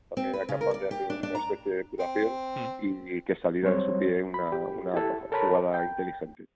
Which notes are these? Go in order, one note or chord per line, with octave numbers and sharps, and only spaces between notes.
C4
B4
C#3
A#4
D5
G4
D4
D4
A#5
C4
F#3 G3 C4 C5 C#5
B5
G4
E4 G4 A4
A4 A#4 C#5 A5 B5
G5